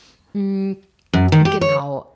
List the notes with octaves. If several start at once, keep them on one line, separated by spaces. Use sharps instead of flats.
F#2
D#3
G4
C#5